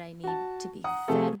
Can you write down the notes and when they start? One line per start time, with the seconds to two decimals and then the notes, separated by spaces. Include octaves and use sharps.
0.24 F#4 A5
0.84 F#5 A#5 D#6
1.08 C3 F3 A3 C4 G#4 A4